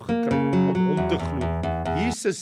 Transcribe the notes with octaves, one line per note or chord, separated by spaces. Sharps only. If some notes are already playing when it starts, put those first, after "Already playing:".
A#3
C#3
F#3
F#3
E2
E2
E2
E2
E2